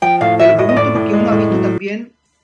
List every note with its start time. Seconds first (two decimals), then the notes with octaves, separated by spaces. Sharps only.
0.02 F3 G5
0.21 A2 F5
0.39 A2 E5
0.58 A2 D#5
0.69 D#5
0.76 A2 D5
0.95 A2
1.13 G#3
1.32 A2
1.51 F#3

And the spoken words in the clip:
Te lo pregunto porque uno ha visto también,